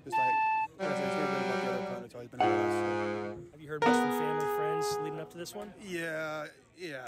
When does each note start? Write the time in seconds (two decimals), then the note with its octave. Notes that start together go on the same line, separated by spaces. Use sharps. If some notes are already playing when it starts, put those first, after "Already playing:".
0.12 A5
0.80 F#3 G3
2.40 G#2 F4 F#5
3.82 B3 G#4 A#4